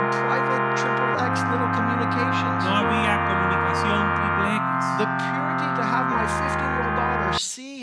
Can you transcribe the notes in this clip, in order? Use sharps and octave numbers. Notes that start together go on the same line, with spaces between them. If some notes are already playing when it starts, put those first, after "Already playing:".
Already playing: C3 G#3 F4 A#4
G#2 F3 C4
F2 D#3 A#3 F4 A#4
C3 F3 C4
D#2 D#3 G#3 F4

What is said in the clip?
private triple X little communications. No había comunicación triple X. The purity to have my 15 year old daughter see